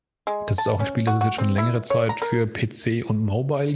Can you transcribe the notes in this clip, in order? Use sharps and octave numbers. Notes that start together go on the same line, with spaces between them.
G#3
A5
C#4
F#4
F#4
C4
E4
C#5
A#5
A#4